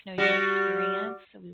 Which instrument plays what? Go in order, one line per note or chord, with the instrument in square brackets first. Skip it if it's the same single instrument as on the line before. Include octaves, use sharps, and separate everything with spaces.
[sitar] G3 F#4